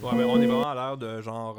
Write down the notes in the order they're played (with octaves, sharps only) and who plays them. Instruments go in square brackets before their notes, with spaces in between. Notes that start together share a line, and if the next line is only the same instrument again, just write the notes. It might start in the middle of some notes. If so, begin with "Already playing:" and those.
[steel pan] A#3 [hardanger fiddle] B4
[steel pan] A#3